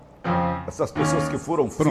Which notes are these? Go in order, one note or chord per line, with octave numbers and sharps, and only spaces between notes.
F2 C#3 F3 C4
D#2 D#3 A#3 C#4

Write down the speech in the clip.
essas pessoas que furam Pronto.